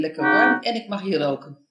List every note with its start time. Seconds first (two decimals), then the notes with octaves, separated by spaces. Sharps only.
0.17 D#4
0.20 F#4
0.22 G4
0.25 C#3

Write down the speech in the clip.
lekker warm en ik mag hier roken.